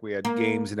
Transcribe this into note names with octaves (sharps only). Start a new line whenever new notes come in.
A#3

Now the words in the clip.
We had games and